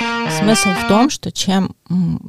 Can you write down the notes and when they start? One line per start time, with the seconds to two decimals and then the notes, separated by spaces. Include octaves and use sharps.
0.01 A#3
0.26 D#3
0.52 G4
0.76 A#3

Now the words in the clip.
Смысл в том, что чем